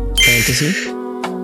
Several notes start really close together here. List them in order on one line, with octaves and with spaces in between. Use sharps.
G7 C7 D7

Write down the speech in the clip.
Fantasy?